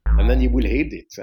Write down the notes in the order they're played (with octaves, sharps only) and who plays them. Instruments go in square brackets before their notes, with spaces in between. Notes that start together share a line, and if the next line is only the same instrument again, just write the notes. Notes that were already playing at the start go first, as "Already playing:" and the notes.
[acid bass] A1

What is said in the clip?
and then he will eat it.